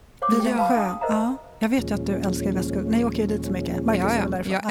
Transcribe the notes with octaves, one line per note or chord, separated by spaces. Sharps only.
C5 C#5 F#5 C#6 D6
G4 G#4 G5
B4 F5 A5 B5
D4 G5 A5 D#6
D#6
A#4 C5 D#5 E5 F#5 A#5
D#2 A#2 F3 G#3 C#4